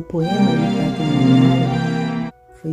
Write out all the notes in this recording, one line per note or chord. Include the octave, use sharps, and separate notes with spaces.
C3 G3 A#3 G5
F5
C3 F3 A#3 F5
E3 A#3 G5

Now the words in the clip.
poema de Kathleen O'Meara foi